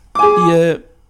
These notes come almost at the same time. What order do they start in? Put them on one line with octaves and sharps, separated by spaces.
D6 G#5 G#4